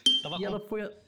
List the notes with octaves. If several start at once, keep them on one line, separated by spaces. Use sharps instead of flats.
G7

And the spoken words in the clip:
Tava, e com, ela foi.